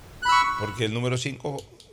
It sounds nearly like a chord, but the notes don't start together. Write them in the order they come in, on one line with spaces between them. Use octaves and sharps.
F#6 B5 E6 C#6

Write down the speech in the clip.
Porque el número 5